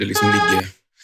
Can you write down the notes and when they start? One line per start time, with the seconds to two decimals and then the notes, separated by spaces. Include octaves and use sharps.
0.15 G#4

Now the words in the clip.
det liksom ligge